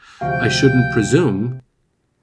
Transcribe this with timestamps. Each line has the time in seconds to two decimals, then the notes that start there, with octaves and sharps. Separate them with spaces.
0.21 D2 C3 F3 F#4 F5 G5